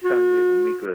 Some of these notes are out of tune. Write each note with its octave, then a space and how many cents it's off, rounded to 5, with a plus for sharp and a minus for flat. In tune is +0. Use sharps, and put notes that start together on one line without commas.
F#4 -40